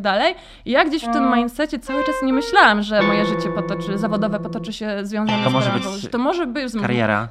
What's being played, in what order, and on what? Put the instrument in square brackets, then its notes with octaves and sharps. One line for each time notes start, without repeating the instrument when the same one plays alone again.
[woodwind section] A#3
[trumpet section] C5
A#4
[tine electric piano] E3 F3 B4 C#6 A6 C#7
[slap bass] B2 [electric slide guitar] C4 [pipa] A5 [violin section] D6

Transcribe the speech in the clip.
dalej. I ja gdzieś w tym mindsetie cały czas nie myślałam, że moje życie potoczy, zawodowe potoczy się związane z branżą, że to może być kariera.